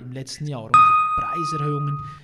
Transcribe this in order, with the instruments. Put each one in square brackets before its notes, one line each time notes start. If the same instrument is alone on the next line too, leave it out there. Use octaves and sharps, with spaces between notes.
[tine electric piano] D#6